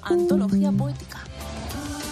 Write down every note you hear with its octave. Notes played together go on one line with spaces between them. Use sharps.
F4
G3
G3
C3